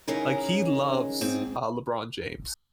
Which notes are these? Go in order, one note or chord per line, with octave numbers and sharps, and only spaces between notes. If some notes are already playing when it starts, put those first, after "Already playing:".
C#3 E3 C#4 D#4 G#4 A#4
G#2 C4 G#4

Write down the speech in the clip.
Like he loves uh, LeBron James.